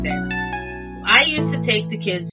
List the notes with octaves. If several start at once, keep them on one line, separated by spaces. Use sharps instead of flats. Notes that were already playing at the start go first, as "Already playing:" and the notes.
Already playing: B1 B2 F#3 C#4 E4
F#5
A5
G#5
A2 E3 A3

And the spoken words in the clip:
there. I used to take the kids